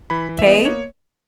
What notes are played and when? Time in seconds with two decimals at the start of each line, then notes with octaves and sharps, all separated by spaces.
0.10 E3 B5
0.29 E3
0.39 E5
0.47 B3 D#5
0.65 A#3 C#5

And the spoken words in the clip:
okay?